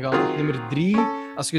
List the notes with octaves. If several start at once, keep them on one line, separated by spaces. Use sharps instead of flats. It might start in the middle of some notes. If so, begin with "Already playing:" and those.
D#3 F#3 C4 F4 G#4
C#4 A4